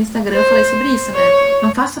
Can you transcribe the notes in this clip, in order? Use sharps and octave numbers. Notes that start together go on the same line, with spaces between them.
C5
C#5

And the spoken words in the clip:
Instagram eu falei sobre isso, né? Não faça